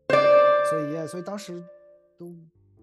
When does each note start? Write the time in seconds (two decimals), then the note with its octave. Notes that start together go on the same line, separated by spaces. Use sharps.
0.10 C5 D5